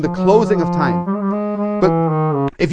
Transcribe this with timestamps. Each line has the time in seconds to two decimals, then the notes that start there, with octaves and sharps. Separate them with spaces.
0.03 F3
0.16 F#3
0.30 F3
0.43 F#3
0.57 F3
1.06 G3
1.14 G#3
1.22 G3
1.31 G#3
1.57 G#3
1.83 E3
2.09 D#3
2.34 C#3